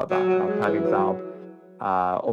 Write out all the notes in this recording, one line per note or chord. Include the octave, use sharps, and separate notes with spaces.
F#3
F#3
G#3
E3
F#3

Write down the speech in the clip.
avant. Alors, par exemple, au